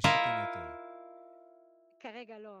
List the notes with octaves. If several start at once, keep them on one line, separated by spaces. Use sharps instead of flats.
E4 F4 A#4 D#5 E5